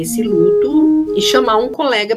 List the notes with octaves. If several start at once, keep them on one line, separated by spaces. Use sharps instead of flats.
A#3
G#4
D#4
G#4
A4